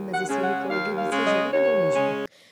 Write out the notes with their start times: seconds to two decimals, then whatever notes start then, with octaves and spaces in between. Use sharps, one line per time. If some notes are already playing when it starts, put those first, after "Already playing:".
Already playing: D#2
0.13 F#5
0.28 C#3 G#3 C#4
0.42 F#5
0.69 D#2 F5
0.97 F5
1.11 C#3 G#3 C#4
1.25 D#5
1.52 D#2 C#5
1.94 C#3 G#3 C#4